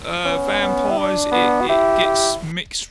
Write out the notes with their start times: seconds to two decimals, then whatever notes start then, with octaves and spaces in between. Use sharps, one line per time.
0.25 B3 C#4
0.61 B3
0.90 E4
0.97 D4
1.32 B3
1.61 F#4
1.69 E4 G4
2.05 E4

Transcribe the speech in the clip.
uh, Vampires, it, it gets mixed